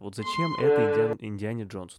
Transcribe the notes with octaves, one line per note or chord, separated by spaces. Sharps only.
C6
D3